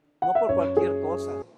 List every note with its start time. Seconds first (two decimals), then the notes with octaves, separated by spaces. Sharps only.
0.22 F#5
0.35 E5
0.49 F#2 C#5
0.77 G#4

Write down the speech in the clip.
No por cualquier cosa